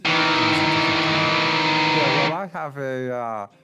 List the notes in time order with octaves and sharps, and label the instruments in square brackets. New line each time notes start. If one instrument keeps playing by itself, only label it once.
[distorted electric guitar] D#3 E3